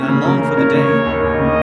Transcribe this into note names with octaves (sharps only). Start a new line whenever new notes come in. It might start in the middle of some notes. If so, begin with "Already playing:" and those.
Already playing: A#3 C#4
C#3
C#3 A#4
A#3
C#4
C#3 C#5
A#3
D#2
D#2 D#5
C#3